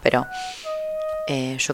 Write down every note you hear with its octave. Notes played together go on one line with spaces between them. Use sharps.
F#5
D#5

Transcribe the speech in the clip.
pero eh, yo